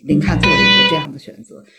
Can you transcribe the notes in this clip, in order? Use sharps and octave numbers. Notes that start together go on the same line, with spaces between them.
G3
A#1
G3 B4